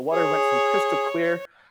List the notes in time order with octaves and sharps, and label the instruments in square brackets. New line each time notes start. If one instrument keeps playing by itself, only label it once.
[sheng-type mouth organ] G#4 [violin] C#5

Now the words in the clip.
water went from crystal clear